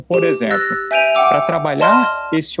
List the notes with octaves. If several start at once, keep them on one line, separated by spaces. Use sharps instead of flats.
G4
E6 F#6 A6 A#6
E5 G#5 G6 D7 D#7 F7
F#5 G5 D6 E6
D5 D#5 A5 C6 F6